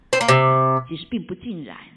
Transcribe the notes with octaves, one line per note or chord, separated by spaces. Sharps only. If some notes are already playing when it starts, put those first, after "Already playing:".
C4
A#3
C3